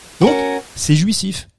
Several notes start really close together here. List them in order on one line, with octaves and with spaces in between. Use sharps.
F#4 A#4 C#4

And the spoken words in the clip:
Donc, c'est jouissif.